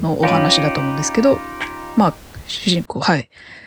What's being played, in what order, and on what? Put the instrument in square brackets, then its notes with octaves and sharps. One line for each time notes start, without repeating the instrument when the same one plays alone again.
[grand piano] C#4 F4 [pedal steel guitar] D#4 G4 B4